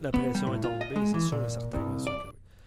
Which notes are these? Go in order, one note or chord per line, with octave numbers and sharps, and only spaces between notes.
B3
G3
A2
F4
D#5
G#3
E3
A#2
C2
D5